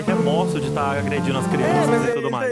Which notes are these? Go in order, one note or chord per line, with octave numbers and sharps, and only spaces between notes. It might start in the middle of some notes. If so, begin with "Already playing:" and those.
F3 A3
D2
D2
D2
G2
G2
F3
F3
G3
D2 A3
A3
D3
A3
D2 A#3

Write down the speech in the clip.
Não- remorso de estar agredindo as crianças É, mas e ele, tudo ele- mais.